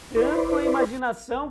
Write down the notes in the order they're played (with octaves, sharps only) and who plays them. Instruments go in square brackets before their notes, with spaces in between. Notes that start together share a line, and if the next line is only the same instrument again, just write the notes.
[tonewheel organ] E4 B4 C5 D5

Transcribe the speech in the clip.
tanto a imaginação